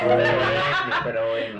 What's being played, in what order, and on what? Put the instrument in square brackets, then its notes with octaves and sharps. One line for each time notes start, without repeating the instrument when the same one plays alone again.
[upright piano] A#2 G#3 B3 D#5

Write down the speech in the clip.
bueno, pero bueno.